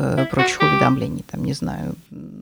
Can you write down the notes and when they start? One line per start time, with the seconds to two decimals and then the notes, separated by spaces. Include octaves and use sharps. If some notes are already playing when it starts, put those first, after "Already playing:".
0.17 E4
0.38 F#4
0.60 G4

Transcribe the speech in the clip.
прочих прочих уведомлений, там, не знаю,